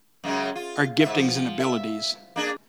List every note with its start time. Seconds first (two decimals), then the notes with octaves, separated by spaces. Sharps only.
0.24 F#2 C#3 G#3
0.56 F4
1.01 G#2 E5
1.16 F3
1.60 E5
2.36 A#3 D4 G#4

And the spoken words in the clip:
our giftings and abilities.